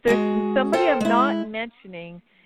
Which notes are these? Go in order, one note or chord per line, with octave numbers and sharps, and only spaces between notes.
G#3 F#4 G#4
A4 A#4 C5 G5
G#3 E4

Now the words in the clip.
there's somebody I'm not mentioning,